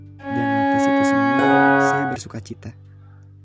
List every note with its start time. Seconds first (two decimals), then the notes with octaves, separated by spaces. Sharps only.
0.25 C#4
1.39 C#3 F#5